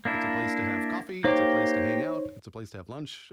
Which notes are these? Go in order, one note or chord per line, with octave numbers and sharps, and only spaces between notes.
A#3 D4 E4
A#3 D#4 G4 C5 C#5